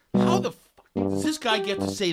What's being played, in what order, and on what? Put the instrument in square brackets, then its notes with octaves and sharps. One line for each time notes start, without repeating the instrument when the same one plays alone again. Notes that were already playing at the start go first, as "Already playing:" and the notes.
[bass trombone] B2 [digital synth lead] G3
[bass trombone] G2 [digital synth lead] A#3
[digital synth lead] D#4
G4
[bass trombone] G2